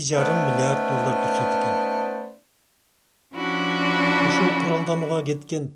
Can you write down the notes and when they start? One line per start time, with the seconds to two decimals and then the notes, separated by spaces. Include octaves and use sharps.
0.16 A3 B3 C#4 D#4 C5 D5
3.34 F3 C#4 D4 E4 F#4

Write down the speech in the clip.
жарым миллиард доллар түшөт экен ошол куралданууга кеткен